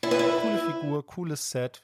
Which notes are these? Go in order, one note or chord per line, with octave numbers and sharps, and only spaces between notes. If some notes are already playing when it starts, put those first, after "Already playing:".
E4
B4
E4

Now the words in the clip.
Coole Figur, cooles Set.